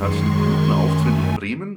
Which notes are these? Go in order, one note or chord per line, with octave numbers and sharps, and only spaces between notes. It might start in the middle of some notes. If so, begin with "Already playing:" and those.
Already playing: F#2 D#3 G#3 C6 C#6
C6
F#2 D#3 A3 G#5